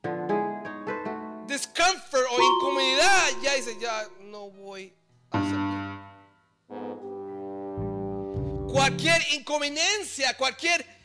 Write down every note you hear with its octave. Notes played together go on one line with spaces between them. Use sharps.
D3 F3 B3
G#3 E4 G#4
D#4 C#5
A4 B4 C5
A3 F#4
F4 F#4 A#5 C6 C#6 G7
G2
F2 G#2 B3
G2 G4
A1 G3
E1 A#1 C#3
C#3 F3 A#3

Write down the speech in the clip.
discomfort o incomodidad, ya dice, ya no voy a servir. Cualquier inconveniencia, cualquier,